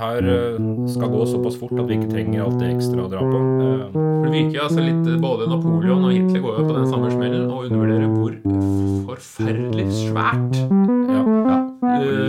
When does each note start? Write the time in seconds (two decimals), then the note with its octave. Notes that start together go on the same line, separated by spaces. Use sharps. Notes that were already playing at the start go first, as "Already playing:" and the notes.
0.20 F#2
0.58 A2
0.77 B2
0.95 B2
1.71 B2
1.89 A2
2.08 A2
2.27 A2
2.46 B2
3.20 C3
3.95 D#3
4.70 E3
5.46 E3
5.64 E3
5.83 F#3
6.57 D#3
6.76 C3
6.96 B2
7.70 A2
8.45 G2
9.39 A2
9.58 B2
9.70 A2
9.82 G2
9.93 A2
10.32 B2
10.51 C3
10.70 G3
10.88 B3
11.08 C4
11.26 A3
11.45 C4
11.82 B3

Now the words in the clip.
her eh, skal gå såpass fort at vi ikke trenger alt det ekstra å dra på. Eh, For det virker altså litt Både Napoleon og Hitler går jo på den samme smellen og undervurderer hvor forferdelig svært Ja. ja. eh,